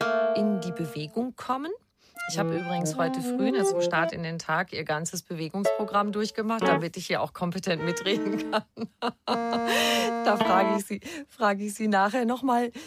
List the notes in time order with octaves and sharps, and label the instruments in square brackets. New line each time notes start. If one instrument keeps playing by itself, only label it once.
[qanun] A3 [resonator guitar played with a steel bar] A#3
[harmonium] F5
E3
G5
D#3
C4
B3
C4
G4
F3
E4
[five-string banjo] A4 C#5 E5
[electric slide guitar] F#3 C#4 [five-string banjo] A#3 A4
[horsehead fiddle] A#4
A3 D#4
[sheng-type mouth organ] A#3
[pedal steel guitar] A3 E4